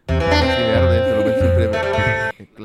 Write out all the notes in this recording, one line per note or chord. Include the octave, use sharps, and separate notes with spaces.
E2 C3
E3
E2 D4
C4
F2
F2
A3
G3
G2 A3
A2